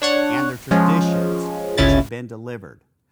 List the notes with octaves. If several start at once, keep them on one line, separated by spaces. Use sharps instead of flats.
D4 C#5 F#5
F3 G#3 C#4
G1 C#2 C#3 C#4 E4 A6